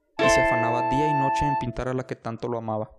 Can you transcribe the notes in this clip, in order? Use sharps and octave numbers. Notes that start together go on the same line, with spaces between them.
E4 A4 C5 A5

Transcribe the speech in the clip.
y se afanaba día y noche en pintar a la que tanto lo amaba,